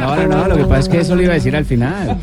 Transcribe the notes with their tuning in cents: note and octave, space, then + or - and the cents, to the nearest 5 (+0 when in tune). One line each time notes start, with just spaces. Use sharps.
F#3 +25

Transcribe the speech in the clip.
No, no, no, lo que pasa es que eso lo iba a decir al final.